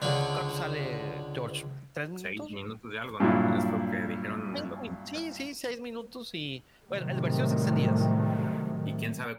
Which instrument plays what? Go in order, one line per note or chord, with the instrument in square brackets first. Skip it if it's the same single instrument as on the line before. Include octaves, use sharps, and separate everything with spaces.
[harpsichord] C#2 D3
[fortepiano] G2 A#2 F#3 E4
[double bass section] A2 C3 D#3 F#3 G3 A3